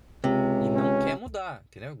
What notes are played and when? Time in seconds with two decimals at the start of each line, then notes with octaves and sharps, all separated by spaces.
0.24 C#2 C3
0.75 C#4